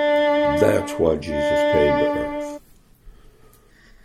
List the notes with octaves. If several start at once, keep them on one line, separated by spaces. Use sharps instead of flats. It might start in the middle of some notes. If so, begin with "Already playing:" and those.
Already playing: D4
D4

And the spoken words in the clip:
That's why Jesus came to earth.